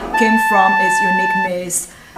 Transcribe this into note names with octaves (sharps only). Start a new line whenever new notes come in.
A5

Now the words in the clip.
came from its uniqueness